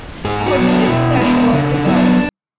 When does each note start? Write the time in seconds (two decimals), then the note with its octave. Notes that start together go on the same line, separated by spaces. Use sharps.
0.25 G#2 G#4
0.46 F#4
0.57 F#3 B3
0.67 D4
0.85 F#4
0.88 B2 E4
1.15 C#4
1.21 G#3 B3 D4
1.53 C#3 D4
1.74 D4
1.85 F#3 B3 E4
1.96 D4